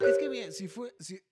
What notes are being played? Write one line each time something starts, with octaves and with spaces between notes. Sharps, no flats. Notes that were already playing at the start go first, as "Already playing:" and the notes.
G4 A#4 C5 C#5 F#6